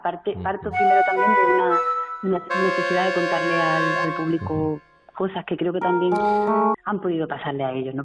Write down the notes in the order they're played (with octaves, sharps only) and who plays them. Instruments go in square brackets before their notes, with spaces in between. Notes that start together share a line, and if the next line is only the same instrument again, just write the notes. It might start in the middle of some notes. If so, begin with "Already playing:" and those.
[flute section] F#5
B4
E6
[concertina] F4 C5 C#5
[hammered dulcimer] A#4
G#3
A3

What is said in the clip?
Parte, Parto primero también de una, una necesidad de contarle al, al público cosas que creo que también han podido pasarle a ellos, ¿no?